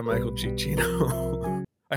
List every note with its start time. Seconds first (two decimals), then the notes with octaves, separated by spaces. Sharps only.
0.06 A#4
0.11 B1 B2 G3 B4
0.44 B1 B2 G3
0.77 C2 C3 F3 A#4
1.11 C2 C3 F3 E5
1.44 C#3 F#3 G#5